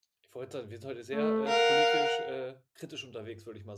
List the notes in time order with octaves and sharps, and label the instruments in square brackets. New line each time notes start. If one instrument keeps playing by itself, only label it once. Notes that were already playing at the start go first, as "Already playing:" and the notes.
[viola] A3
[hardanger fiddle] A#4 [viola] F5 F#5